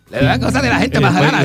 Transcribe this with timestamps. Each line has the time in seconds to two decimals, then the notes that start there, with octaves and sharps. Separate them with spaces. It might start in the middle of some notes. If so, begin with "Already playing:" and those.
0.21 E2 B2 C4
0.72 C#4
0.97 C4
1.09 D4